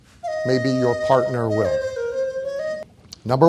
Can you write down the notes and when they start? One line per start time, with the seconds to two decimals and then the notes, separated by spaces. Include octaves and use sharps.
0.23 F5
0.28 D#5
1.49 D#5
1.65 C5
1.80 C5
1.96 A#4
2.12 C5
2.27 C5
2.43 C#5
2.59 D#5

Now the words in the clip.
maybe your partner will. Number